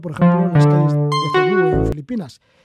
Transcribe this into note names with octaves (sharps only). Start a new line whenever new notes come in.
F3
D3
C6
F#4
A1